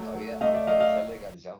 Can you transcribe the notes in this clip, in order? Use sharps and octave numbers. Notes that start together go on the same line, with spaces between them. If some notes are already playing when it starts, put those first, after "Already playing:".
Already playing: F#3 A3
F#3
A3 D#5 F5
D5 E5
F#3 D#5 F5
D#5 F5